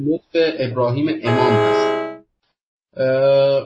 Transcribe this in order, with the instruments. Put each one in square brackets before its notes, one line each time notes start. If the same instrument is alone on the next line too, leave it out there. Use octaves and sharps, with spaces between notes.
[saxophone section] C3 G3 G#3 E4 G#4